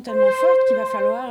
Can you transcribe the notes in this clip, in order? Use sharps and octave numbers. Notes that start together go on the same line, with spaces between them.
C5